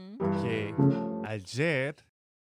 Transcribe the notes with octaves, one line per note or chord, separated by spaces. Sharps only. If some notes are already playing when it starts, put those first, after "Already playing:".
G2 E3 G3
C#3 F3 A3 C#4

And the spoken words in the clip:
que ayer